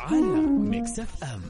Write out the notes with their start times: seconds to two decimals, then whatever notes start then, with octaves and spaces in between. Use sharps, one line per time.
0.10 D#4
0.22 F#4
0.34 D#4
0.46 C#4
0.57 G#3
0.70 A#3